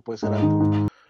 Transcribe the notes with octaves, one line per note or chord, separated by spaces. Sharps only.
G#2 D#4
D#3
G#2